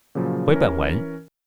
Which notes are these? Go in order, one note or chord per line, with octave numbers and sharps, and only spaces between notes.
A#2 C#3 F3 F#3
E3 C#4 A#4